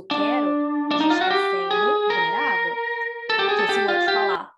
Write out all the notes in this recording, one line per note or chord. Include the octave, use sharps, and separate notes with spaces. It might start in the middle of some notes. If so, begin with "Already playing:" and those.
D4
D4
D#4
F4
F#4
G4
G#4
A#4
A4
G4
G#4
A4
G4
F4
G4